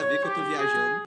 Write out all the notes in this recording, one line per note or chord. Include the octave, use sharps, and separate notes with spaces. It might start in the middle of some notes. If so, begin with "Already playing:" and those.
Already playing: C#5
G4
G#4